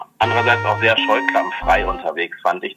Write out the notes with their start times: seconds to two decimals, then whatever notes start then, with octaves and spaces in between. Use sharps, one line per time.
0.23 G#2 A#4
0.98 C#4 A#5
1.62 F1 C4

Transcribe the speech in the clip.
andererseits auch sehr scheuklappenfrei unterwegs, fand ich.